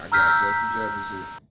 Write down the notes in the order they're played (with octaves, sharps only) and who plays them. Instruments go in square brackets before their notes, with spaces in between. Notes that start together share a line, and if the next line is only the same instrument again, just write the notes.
[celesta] A#5 E6 F6 G6 B6